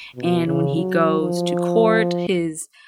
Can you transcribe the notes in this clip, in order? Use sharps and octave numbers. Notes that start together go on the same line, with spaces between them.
B2
C#3
F#3
F3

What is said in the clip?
And when he goes to court, his